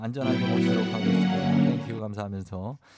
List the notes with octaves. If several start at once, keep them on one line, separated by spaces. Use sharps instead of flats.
A2 F#3 B3 E4 G5
F#5
D3 F#3 A#3 C#4